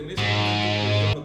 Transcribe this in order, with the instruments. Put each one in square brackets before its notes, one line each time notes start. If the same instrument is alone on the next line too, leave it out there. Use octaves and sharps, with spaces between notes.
[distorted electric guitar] G#2